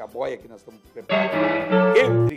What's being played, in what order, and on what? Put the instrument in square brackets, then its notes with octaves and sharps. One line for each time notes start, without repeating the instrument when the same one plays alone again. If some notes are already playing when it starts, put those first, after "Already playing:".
[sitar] F#3 C#5
E2 G2
[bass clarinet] F#3 [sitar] A#3 A4
[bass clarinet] A#2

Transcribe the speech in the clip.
a boia que nós estamos preparando aqui entre